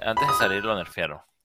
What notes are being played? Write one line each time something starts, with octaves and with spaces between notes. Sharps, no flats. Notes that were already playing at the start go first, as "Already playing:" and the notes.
B5
D#6
F#6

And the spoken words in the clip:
Antes de salir lo nerfearon.